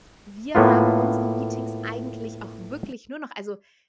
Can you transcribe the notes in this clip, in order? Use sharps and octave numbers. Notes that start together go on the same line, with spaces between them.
A2 A#3 B3 F4